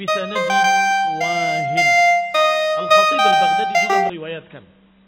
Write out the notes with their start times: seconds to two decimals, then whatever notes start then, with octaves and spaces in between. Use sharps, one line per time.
0.08 D#5
0.35 C5
0.50 G5
0.64 G5
1.21 F5
1.77 F5
2.34 D#5
2.90 D#5
3.19 G5
3.32 G5
3.75 F5
3.89 G4